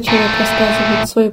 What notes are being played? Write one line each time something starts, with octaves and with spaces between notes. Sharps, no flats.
A#2 A3